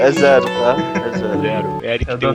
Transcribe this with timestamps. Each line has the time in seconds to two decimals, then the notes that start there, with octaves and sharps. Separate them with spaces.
0.16 F#3 C#5
0.37 B4
0.46 A4
0.55 B4
0.75 E4
0.94 B4
1.14 F#3
1.34 D3
1.53 F#3